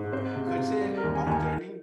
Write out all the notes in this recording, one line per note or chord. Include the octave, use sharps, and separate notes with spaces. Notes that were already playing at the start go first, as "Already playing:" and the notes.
Already playing: G#2
C4 C5
C3
F4
C3
G3
A#4
D#2
G#5
D#2
G#5